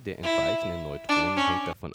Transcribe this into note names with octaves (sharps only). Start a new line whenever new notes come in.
E4
D4
C#4